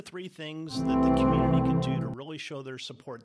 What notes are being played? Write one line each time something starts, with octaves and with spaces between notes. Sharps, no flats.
C2 E3 A3 C4